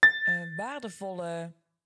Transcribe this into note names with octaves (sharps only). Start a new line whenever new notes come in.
A6